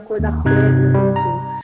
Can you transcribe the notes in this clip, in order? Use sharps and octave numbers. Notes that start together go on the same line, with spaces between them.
D#2
G2 C3 D#4 F#6 G#6
G3
A#5